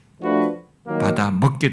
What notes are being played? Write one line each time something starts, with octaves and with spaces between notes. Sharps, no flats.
F3 A3 D4 F#4 B4
D#3 F#3 A#3